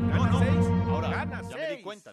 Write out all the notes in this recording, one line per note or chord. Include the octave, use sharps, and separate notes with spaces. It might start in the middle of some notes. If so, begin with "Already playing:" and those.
Already playing: G#1 F#2 F3 A#3
A#4